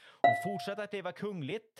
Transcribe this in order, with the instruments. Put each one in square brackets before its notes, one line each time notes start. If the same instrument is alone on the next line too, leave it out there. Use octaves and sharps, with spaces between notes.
[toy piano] F5